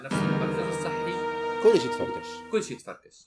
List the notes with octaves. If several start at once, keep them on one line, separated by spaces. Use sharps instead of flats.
E2 D3 G3 B3 D#4 A#4 F6